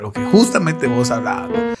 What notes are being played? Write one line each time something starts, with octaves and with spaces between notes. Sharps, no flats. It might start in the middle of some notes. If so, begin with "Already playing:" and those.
B3
B3
A3
A#3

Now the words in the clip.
lo que justamente vos hablabas.